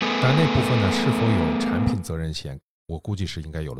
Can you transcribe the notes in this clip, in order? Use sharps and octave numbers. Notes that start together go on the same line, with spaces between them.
A3 B3 G#4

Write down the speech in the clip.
当然，那部分呢是否有产品责任险，我估计是应该有的。